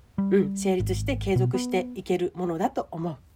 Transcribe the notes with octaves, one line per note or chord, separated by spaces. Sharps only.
G3
G#1
B2
B3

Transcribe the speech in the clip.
うん成立して継続していけるものだと思う。